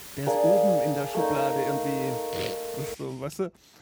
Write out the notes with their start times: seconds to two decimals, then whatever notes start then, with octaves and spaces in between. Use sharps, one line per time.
0.26 A#3 D4 G#4
1.15 A3 A#3 D#4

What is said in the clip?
der ist oben in der Schublade irgendwie, so, weißt du?